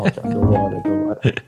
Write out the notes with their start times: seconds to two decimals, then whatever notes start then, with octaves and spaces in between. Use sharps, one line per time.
0.24 A#3
0.42 A1
0.55 G#5
0.85 D#4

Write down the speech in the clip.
دوباره دوباره.